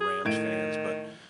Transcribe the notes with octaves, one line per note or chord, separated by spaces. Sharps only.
G#4
A2 D#3 G#6 D7